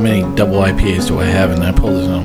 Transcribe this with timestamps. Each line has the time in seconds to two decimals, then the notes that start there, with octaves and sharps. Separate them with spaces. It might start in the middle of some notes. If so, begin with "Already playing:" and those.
Already playing: A#3
0.09 F#3
0.23 C#3
0.39 F#3
0.54 G#3
0.68 C#3
0.83 G#3
0.98 C#3 B3
1.13 C#3
1.21 A#3
1.28 G#3
1.42 F#3 B3
1.58 C#3
1.73 C#3
1.86 C#3 C#4
2.02 C#3